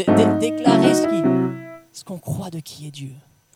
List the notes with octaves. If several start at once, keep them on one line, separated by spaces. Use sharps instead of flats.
G#2 F#3 A3 C4 D#4
C#3 F#3 A3 E4
D#4 F#4
E4
C3 F#3